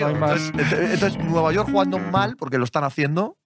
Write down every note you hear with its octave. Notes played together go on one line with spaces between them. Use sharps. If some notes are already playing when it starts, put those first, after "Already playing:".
G#2
D#3
D#2
A3
D1
G1
G#1
B1
C#4
G2
B2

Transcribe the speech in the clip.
No hay más. entonces, ent- entonces, Nueva York jugando mal, porque lo están haciendo.